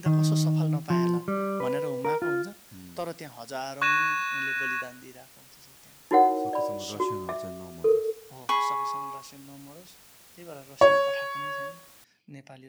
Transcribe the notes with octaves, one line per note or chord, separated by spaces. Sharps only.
D#3
F3
G3
B4
A#4
F4
C#6 F#6 G#6 A#6 D#7 E7
D#4 E4 F#4 A#4 C#5 F#5
D5 B5
F#4
E5 D6
A4 A#4
G#4 B5 C#6
C#5